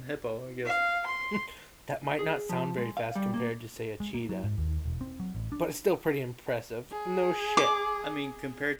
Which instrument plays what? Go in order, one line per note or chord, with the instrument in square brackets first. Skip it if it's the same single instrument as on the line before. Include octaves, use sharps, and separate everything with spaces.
[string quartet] F5
C6
[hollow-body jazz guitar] G#4
F3
G#3
F5
G3
A#3
[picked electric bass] G#3
A#3
F#3
G#2
D#2
E1
C4
F#3
A1
D4
[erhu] G#4
[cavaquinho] D6